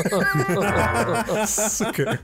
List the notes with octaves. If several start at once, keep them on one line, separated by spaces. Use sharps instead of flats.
G4
F2 A#2 A4 F#5 G#6
A#2